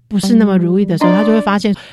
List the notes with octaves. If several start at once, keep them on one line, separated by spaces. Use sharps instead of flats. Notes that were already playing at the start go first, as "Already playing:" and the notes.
G3
D4 D5 D#5 C6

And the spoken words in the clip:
不是那么如意的时候，他就会发现